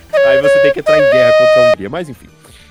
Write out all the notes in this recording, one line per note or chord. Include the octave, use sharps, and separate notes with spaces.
D#5
C#5
C#5
D#5
C#5
D#5